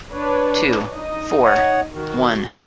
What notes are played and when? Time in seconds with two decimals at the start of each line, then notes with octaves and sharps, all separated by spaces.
0.11 D4 B4 C#5
0.92 D#4 D#5
1.45 C#5 F#5
1.93 D#3 F#4